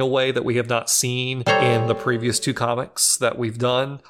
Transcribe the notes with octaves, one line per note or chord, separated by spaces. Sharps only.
G3 A4 C5 C#5 A#5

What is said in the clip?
a way that we have not seen in the previous two comics that we've done.